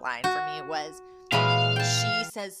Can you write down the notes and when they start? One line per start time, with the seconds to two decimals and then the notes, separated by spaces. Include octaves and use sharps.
0.24 F#4
1.32 A#2 E3 F#3 G#3 F5 B5
1.76 G5 A5